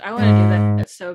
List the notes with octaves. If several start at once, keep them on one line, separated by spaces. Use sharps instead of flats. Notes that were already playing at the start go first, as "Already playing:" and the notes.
G#2